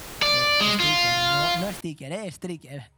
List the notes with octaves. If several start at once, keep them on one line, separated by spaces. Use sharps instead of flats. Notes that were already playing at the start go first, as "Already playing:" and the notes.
D5
G#3
F4